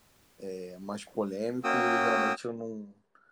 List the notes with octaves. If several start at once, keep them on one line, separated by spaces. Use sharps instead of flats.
A#3 C#4 F#4 G5 D#6 E6